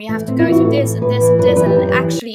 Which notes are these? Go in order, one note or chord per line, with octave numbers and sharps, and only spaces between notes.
E3 A3
A2 C4
E4
E3
F#4
A2 A4
E3
A2 B4
E3
F#2 B4
D5
E3 B4
G4
F#2
E3